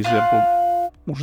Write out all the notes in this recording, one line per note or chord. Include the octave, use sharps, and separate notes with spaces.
F4 F5 F#5 F#6